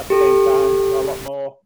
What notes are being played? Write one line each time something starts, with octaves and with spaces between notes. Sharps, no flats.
G4 A4